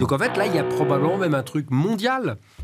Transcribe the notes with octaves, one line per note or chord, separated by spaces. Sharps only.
B1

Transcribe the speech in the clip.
Donc en fait, là, il y a probablement même un truc mondial.